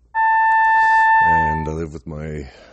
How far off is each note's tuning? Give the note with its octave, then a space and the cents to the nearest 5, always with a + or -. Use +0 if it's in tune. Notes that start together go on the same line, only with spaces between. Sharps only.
A5 +15